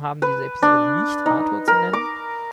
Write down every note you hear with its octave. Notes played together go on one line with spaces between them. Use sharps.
B4
D4
D#4
A#4
D6